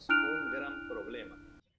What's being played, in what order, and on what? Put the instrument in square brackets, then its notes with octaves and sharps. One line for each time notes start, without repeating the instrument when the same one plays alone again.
[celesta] D4 E4 F6 F#6 D7 F7